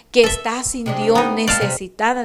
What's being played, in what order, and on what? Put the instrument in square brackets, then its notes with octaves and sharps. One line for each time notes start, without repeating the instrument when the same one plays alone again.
[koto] A4 E5
[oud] C3 G#3 D4
[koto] B3 D#4
[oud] G#3 G4 [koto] D5 F5 A5
[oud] C3 G3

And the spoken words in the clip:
que está sin Dios, necesitada